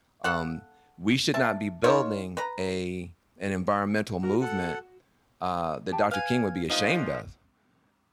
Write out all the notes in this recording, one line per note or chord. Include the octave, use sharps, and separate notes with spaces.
A4 F5 F#5
E5 A5
D#4 F4 A#4 C#5
B4 A#5
F#4 A#4 A#5
A4 F#5
G4 G5 A5
B4 F5 G#5
D3 E3 F3 D#4 F4 D#5 F5